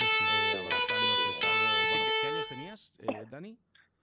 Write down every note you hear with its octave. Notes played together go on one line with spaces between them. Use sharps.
A4
B4
B4
A4